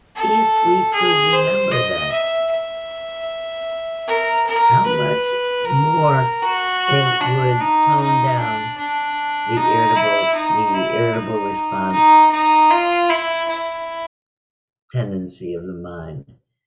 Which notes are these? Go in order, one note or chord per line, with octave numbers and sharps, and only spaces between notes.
A4
G#4
C5
D#5
E5
E5
A#4
A#4
B4
A#4
F#4
D4
D#4
D#4
D4
D4
D#4
E4
D#4
E4
D#4
D#4
D#4
F4
E4
E4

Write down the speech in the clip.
If we could remember that, how much more it would tone down the irritable the irritable response tendency of the mind.